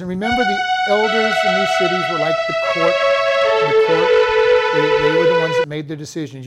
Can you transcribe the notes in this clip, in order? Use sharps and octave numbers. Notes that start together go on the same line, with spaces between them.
F#5
E5
C#5
A4
B4
A4
A4
B4